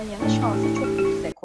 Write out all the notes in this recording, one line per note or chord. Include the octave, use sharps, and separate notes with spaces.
A2 E3 A3 D4 E4
E4
G4
E4
E4
G4
G4
E4